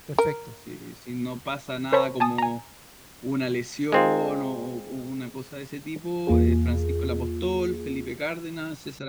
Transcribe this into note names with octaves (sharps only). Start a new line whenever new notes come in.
A#4
A#4 C5 C#5 A5 B5 C#6
G#5 A5 D#6
G#5 A#5
G#3 C4 F4
E2 A#3 F4 G#4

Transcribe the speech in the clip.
Perfecto. Si, si no pasa nada como una lesión o, o una cosa de ese tipo, eh, Francisco Lapostol, Felipe Cárdenas, César